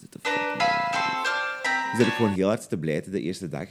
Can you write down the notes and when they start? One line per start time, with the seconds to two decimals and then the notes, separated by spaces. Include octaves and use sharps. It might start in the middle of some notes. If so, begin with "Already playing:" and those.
0.25 D4 B4 A#5
0.60 E5 F5 G#5 B5
0.93 C4 F#4 A4 C6
1.25 C5 D5 F6
1.64 C4 A#5 B5
2.00 D4 F#4 C#5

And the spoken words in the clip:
zitten. Fuck my life. Dus heb ik gewoon heel hard zitten blijten de eerste dag.